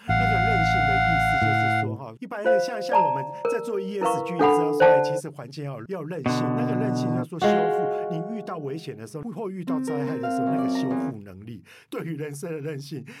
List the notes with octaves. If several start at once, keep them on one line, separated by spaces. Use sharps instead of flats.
A1 F5 F#5
A2
F4 C5 F5
D5 A5 A#5
A#4
E4 A#4 B4 F5 C#6
D4 A4 F#5 B5
C5 D5 F#5 A5
B2 D3
G#3 F4 F#4
C4
A#4
C4
F5
F#2
D5
A#5
E2